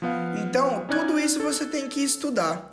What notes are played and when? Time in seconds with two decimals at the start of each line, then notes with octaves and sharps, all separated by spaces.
0.02 F3 B3 F5
0.89 C#4 D#4 D5 F#6 G#6
1.40 A4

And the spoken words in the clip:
Então, tudo isso você tem que estudar.